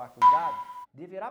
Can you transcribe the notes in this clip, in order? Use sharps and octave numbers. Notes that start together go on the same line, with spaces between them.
B5